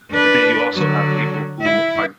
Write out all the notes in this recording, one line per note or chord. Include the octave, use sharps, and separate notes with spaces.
D4 B4
D3 F#3
E4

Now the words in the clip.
but then you also have people who are